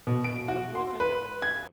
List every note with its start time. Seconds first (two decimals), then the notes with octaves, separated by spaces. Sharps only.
0.07 B2
0.24 D7
0.48 F#4
0.75 C6
1.00 B4
1.42 G#6